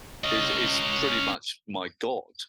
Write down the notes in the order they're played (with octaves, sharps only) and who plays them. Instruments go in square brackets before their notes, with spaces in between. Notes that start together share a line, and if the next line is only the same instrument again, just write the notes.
[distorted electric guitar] C#4 D#5